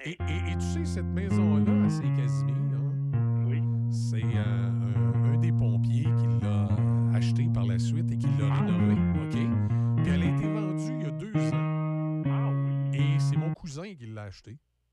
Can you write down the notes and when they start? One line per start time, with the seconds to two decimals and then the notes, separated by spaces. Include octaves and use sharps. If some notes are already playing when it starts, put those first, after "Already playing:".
0.20 F2 F3
1.30 G#2 G#3
1.66 G#2 G#3
1.85 D#3
2.03 C#3
3.13 A#2
4.22 A#2
4.33 G#2
4.45 A#2
4.95 A#2
5.14 A#2
6.05 A#2
6.42 G#2
6.70 G#2
6.78 A#2
8.24 C#3
8.42 C#3
8.60 G#3
8.69 F3
8.79 G#2 G#3
8.96 F2 F3
9.15 D#3
9.33 A#2
9.52 G#2
9.70 A#2
9.98 D#3
10.07 F2 F3
10.25 C#3 C#4
10.43 D#3 D#4
11.34 D#3 D#4
11.52 D#3 D#4
12.25 C#3 C#4
12.99 C#3
13.36 D#3